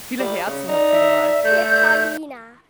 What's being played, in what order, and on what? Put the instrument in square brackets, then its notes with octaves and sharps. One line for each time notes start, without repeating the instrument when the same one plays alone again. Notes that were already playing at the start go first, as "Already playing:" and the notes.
[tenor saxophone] G3
C#3
[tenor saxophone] D#4 [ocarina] D5
[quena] E5
[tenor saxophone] A3 [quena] G6